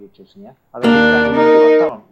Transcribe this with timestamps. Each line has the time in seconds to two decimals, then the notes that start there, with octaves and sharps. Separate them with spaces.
0.84 D#2 A#3 D4
1.35 D#4 A#4